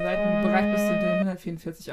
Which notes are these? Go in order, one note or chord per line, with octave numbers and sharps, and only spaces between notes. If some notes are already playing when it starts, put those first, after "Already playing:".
Already playing: D#5
G#3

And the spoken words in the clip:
seid, wenn du bereit bist, sie unter den 144